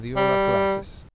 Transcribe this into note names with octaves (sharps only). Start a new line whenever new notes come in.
G3